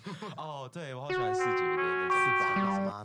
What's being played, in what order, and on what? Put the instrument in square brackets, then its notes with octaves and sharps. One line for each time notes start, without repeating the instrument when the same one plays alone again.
[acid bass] F#4
[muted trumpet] C4
C#4
[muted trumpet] G4 [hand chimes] C#6
[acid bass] G3